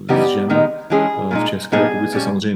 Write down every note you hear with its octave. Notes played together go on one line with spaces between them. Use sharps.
C#3 E3 G3 B3 D#4 G4
D#3 G#3 B3 D#4
E3 G#3 C#4 G#4
A#2 G#3 D#4
A#2 G3 B3 D#4 G#4
A#2 G3 C#4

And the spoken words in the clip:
z žen v České republice samozřejmě